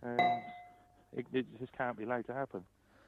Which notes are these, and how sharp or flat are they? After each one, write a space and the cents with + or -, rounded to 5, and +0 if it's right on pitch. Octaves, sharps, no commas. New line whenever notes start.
F5 +35